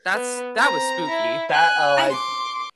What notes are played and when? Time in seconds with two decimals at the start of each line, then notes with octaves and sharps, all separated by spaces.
0.14 B3
0.58 C4 A#5
1.09 E4
1.52 G#5 F#6
2.10 C6 D6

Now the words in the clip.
That's that was spooky. That, oh, I, I,